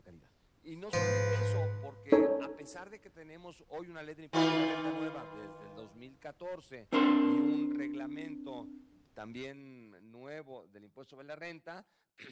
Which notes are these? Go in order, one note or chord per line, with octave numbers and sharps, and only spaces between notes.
G#2 F3 B4
C#4 D#4 A4 C#5
D#3 F4 B4
C4 D4 A#4 C5 A5 C6